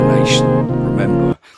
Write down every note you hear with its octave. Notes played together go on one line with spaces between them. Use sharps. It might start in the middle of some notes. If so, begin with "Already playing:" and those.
Already playing: C3 D#3 A#3 G#4 C5
C3 D#3 A#3
C3 D#3 A#3 F4
C#3 F3 A#3